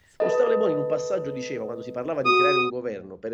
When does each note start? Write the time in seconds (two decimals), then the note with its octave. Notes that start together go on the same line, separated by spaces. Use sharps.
0.20 A4 B4 D#5
2.25 F#4 D#6